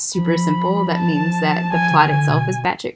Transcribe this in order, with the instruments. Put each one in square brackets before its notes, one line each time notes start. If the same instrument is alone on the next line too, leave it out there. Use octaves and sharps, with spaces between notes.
[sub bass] F3 [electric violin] B5
[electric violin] A5
[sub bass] F3 [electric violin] G#5
[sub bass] D3
[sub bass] D3 [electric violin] G#5
[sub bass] B2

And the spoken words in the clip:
super simple, that means that the plot itself is batshit